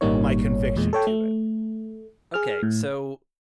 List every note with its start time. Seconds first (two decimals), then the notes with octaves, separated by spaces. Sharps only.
0.01 G#1 A#2 G3 A#3 D#4 C#5
0.76 E2 A#2 G#3
0.93 A4 C#5 G5
1.07 A3
2.34 G#4 F6
2.63 A2